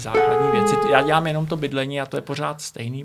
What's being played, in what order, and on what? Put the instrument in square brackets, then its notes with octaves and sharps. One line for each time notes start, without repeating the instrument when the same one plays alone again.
[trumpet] G#4 [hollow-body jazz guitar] A4 F#5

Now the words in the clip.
základní věci. Hmm. Já dělám jenom to bydlení a to je pořád stejný.